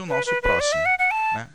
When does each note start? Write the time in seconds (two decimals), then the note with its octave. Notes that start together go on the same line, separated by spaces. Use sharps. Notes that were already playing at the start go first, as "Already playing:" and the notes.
0.08 B4
0.26 B4
0.43 B4
0.60 D5
0.72 E5
0.86 F#5
0.99 F#5
1.11 A5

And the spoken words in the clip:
o nosso próximo, né?